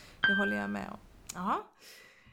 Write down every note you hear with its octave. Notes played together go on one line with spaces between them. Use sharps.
G6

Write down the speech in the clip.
det håller jag med om. Ja.